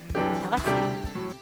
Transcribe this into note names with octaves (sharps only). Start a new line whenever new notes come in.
F#2 E3 B3 D4 G4
D2 C3 G3 D4 G4
A2 F#3